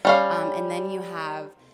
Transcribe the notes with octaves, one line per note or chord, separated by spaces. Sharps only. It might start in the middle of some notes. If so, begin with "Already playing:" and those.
G3 C#4 F5